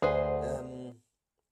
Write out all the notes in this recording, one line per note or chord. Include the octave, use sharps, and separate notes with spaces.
D2 G#4 B4 C5